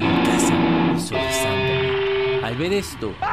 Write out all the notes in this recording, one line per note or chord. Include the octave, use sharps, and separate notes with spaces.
F3 B3 C#4 D4 E4 F4
G4 E5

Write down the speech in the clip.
mi casa, visualizándome. Al ver esto,